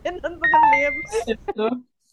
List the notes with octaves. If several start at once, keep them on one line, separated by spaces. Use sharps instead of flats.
A#6
A#5
A5
C7